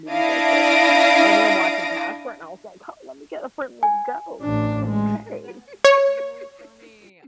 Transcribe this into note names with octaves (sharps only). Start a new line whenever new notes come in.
D4 E4 F5 D#6 A#6 D7
G#5
A1 D4
G#3
C#5